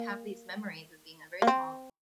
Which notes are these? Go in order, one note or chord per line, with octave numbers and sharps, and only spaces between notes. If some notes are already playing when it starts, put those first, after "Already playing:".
Already playing: A#3
A#3
C4